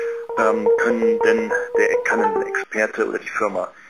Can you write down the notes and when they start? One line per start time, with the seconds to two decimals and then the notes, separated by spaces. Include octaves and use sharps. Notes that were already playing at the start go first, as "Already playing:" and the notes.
Already playing: A#4
0.29 A#4
0.37 B4
0.42 A#4
0.54 B4
0.66 A#4
0.78 A#4
0.90 B4
1.02 A#4
1.21 A#4
1.38 A#4
1.51 B4
1.75 A#4
1.94 B4
2.12 A#4
2.18 G#4
2.24 A4
2.36 G4